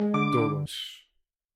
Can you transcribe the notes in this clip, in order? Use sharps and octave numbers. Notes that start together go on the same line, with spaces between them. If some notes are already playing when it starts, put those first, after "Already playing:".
Already playing: G#3
D3 D6
D3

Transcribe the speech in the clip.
todos